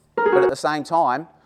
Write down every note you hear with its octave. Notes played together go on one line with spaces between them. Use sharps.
A#4
G#4
F#4